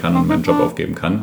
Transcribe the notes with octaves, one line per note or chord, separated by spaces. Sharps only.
C4
D#4
D4